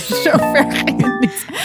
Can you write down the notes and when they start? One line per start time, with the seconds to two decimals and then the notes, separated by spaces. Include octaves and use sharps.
0.12 C#3 B4 C#7
0.39 A#1 D#5 A5
1.04 G4 A6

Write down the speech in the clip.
Zo ver ging het niet.